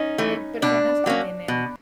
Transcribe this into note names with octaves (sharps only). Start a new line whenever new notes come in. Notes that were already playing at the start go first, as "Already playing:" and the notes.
Already playing: C#4 D#4
E3 A3
B2 D4
F#3 A#3 C#4
B2